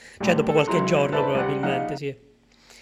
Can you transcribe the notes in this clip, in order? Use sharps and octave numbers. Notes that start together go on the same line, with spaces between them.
C2 A2
A4
B1 G#3 E4 A#5 C6
D4 B4 C5 E5 A5
C2 G3 F#5
A#1 D#4 F5 F#5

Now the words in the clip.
cioè dopo qualche giorno probabilmente, sì.